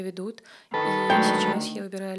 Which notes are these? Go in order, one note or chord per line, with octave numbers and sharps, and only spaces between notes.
D#3 A4 B4
D2 D#3 F#3 G#3 G5